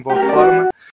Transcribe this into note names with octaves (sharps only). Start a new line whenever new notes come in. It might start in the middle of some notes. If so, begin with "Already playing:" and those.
G4
A#4
C#4
D5
F#4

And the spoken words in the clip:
boa forma.